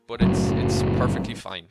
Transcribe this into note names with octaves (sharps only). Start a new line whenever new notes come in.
F#1 F#2 A2 F#3